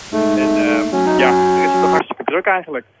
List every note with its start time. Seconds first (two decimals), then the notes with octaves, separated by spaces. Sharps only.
0.12 G#2 A3
0.39 A3
0.66 A3
0.93 F#3 C#4
1.05 D#4
1.18 C#4
1.74 F#3